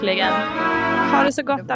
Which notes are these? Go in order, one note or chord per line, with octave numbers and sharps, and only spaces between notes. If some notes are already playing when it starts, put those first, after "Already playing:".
Already playing: F3 A3 C#4
D#4
F#3 A#3 C#4 E4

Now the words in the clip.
Du med Ida. Ha det så gott Underbar.